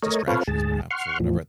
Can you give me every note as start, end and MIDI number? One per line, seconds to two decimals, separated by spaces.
0.03 0.23 57
0.03 0.23 70
0.03 0.23 73
0.03 0.23 75
0.27 0.43 60
0.27 0.43 65
0.27 0.43 69
0.27 0.43 71
0.27 0.43 73
0.27 0.43 77
0.47 0.81 38
0.47 0.81 44
0.47 0.81 68
0.47 0.81 81
0.90 1.19 78
0.90 1.19 84
0.90 1.19 85
0.90 1.19 89
1.20 1.38 40
1.20 1.38 45
1.20 1.38 53